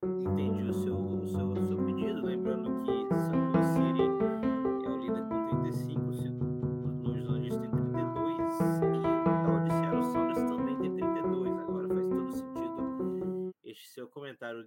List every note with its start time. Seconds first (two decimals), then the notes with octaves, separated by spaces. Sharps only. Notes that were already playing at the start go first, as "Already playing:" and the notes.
0.03 F#3
0.25 G2
0.46 A3
0.69 F#3
0.91 G2
1.13 F#3
1.34 G2
1.56 F#3
1.78 C4
2.01 A3
2.23 F#3
2.45 A3
2.66 C4
2.88 G4
3.11 E3
3.33 C4
3.54 E3
3.76 C4
3.99 G4
4.20 A3
4.43 C4
4.65 G4
4.86 C4
5.08 A3
5.31 E4
5.52 B2
5.74 B2
5.96 B2
6.19 B2
6.41 B2
6.63 B2
6.85 B2
7.06 B2
7.29 B2
7.50 A3
7.73 B2
7.94 E4
8.16 E4
8.39 E4
8.60 E3
8.82 G4
9.04 E4
9.26 E3
9.47 E3
9.70 E4
9.92 B3
10.15 E4
10.36 B3
10.58 C4
10.80 F#3
11.02 E4
11.24 F#3
11.46 E4
11.68 F#3
11.90 F#3
12.11 C4
12.33 C4
12.56 E4
12.78 C4
12.99 F#3
13.21 F#3